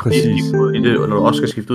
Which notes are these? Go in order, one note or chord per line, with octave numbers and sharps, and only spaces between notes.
D#3 A4
A3 C4
D#3 G4
A3 C4
D3 A4
A3 D4